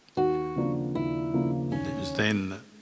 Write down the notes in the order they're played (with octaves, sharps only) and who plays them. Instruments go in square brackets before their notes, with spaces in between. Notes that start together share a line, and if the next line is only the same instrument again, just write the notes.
[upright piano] D#2 [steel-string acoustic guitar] F#4
[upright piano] C#3 F3 A#3 D4
[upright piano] D#2 [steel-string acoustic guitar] E4
[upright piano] C#3 F3 A#3 D4
[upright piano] D#2 [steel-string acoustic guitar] C#4